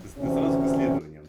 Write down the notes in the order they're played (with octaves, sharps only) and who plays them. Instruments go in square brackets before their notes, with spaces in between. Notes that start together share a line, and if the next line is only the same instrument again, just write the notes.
[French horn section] D2 C3 E3 C#4